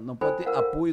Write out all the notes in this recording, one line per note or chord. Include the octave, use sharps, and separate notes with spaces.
E4 A4 C5 G5 G#5 B5
A#4 B4 F5 F#5
A#4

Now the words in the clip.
não pode ter apoio,